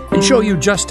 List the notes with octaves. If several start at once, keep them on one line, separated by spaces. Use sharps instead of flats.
G3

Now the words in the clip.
and show you just